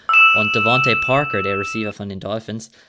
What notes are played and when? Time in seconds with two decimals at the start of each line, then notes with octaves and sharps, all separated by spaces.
0.09 E6 E7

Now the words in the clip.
Und Devontae Parker, der Receiver von den Dolphins,